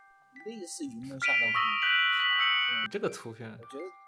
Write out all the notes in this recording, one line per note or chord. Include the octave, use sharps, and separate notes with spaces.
F6 B6 D7 D#7 F7
C#6 D#6 E6 A#6 D#7 G7
F#6 G6 B6 F#7
B6 F#7
E6 C#7 F#7